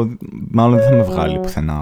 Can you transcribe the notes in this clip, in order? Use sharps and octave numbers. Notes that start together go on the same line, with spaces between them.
C#5
F#3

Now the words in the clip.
μάλλον δεν θα με βγάλει πουθενά.